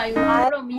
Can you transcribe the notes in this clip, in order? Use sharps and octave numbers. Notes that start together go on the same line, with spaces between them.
F#2 D#4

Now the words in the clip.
hay un compromiso.